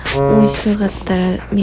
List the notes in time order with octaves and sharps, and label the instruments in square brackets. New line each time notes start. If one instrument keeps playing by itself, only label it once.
[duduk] C#3